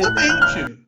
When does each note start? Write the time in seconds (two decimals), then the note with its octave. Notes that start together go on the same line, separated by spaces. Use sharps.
0.04 A2 F#6
0.17 G6
0.29 E3 F#6
0.42 F6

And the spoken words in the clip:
Exatamente.